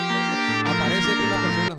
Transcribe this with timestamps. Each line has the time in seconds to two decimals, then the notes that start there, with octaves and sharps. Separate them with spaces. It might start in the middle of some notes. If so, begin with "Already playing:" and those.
Already playing: F3 G4
0.10 A#3
0.28 D4
0.48 A2
0.67 F3 A#4
0.86 A#3
1.04 D4
1.24 A2
1.44 F3